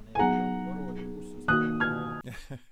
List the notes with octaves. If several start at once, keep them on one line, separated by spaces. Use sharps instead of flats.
G#5
F#3 B3 D#4 G#4 F#5 A#5
D#3 A#3 D#4 F#4 D#6 F#6
F6 G#6